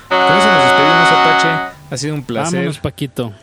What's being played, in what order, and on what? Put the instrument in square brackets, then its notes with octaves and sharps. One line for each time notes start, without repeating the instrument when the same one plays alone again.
[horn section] F#3 C#4 D#5 F#5